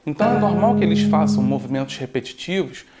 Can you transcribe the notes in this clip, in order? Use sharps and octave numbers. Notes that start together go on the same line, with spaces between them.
D2 G#2 G#3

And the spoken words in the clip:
Então é normal que eles façam movimentos repetitivos